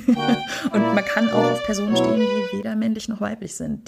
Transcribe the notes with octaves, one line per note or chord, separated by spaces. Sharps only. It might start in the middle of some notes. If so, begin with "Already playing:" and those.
D3 A#3 D4 F#4 G5
A#2 A#3 E4 D5
B2 A#3 D4
B2 F#3 B3 E4 C#5
B4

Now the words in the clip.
und man kann auch auf Personen stehen, die weder männlich noch weiblich sind.